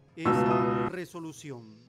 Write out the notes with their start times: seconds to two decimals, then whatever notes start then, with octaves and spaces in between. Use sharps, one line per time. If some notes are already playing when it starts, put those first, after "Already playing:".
0.25 C#2 B2 E6
0.51 D#6